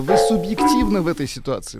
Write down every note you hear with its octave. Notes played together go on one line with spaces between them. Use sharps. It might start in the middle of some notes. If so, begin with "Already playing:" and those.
A4 C5 C#5 F5 G5 G#5
D4 D#4 F#4 F#5 B5